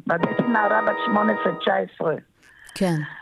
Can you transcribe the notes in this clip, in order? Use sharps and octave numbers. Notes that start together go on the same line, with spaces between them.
E2 D#3 E4 A#4 A#5 D#6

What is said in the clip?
הייתי נערה בת 18-19. כן.